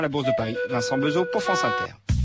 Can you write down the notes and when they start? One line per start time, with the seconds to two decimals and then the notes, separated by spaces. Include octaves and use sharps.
0.23 E5
0.38 C#5
0.53 B4
0.69 B4
1.46 F#4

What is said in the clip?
La Bourse de Paris, Vincent Bezot pour France Inter.